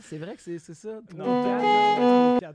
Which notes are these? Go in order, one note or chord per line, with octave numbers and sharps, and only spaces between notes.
B3
G#4
B3